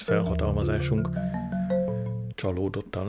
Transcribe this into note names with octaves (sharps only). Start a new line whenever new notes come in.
F3 A#4
D#2
C#3
C#3 F4
C#3
F3
F#3 D#5
A#3
F#3
F#3 C5
A#2
A#2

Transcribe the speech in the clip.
felhatalmazásunk. Csalódottan